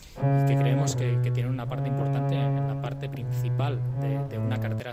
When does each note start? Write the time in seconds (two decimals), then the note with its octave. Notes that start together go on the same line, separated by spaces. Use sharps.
0.17 C#3
0.93 B2
1.67 C#3
3.17 B2
3.93 C#3
4.30 A2